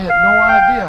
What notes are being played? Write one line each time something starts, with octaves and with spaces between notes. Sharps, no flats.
F5
G5
G5